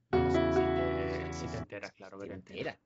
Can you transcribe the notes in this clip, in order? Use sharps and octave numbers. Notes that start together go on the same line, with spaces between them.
E2 C#3 E3 F#4
E4
F#4
E5